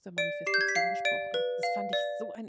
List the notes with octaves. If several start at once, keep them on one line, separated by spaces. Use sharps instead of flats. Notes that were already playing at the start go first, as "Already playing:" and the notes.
D5 D7
G4 C7
G6
G#6
B6
F5 C7
D5 D7
B4
F5
D5